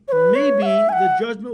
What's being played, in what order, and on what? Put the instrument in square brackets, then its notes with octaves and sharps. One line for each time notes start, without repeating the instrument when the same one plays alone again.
[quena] C#5
B4
C#5
F#5
E5
G#5
F#5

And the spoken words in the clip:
maybe the judgment